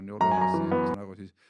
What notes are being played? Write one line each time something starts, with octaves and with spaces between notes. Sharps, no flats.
F#2 A#5
G#5
F#2 A#5
E3
B3